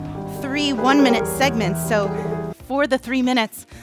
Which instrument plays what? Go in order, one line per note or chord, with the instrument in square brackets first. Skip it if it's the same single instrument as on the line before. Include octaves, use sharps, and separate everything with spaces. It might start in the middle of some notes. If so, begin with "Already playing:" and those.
Already playing: [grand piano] G#1 G2
G3
G3
G3
G3 G#4 B4
G#4 B4
G3 A#4 C#5
G4 A#4
E2 G4 A#4
E2
E3
G3
G3 G#4
G#4
E3
G#4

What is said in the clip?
three one minute segments. So, for the three minutes,